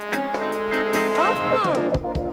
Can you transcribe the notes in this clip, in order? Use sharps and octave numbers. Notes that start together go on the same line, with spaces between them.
C#4
D2 G#3
F5 C6 E6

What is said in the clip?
Uh-huh.